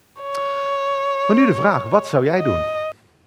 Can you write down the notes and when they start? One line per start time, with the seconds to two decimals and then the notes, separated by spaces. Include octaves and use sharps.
0.23 C#5
2.38 D#5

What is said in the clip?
Maar nu de vraag, wat zou jij doen?